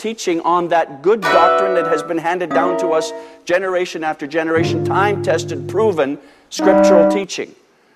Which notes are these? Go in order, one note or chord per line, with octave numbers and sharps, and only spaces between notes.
D4 F#4 B4 E5
C#4 E4 A#4 E5 F5 D#6
G#2 D3 F4
G3 D#4 F#5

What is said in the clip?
teaching on that good doctrine that has been handed down to us generation after generation, time tested, proven scriptural teaching.